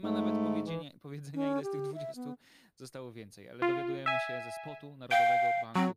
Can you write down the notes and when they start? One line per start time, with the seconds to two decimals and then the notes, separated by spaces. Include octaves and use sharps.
0.03 G#2 A3
0.67 E3
1.35 C#4
1.63 G4
1.95 E5
2.16 B3
3.62 F4
4.06 E5 G#5
5.11 F5 G5
5.75 F#3 C4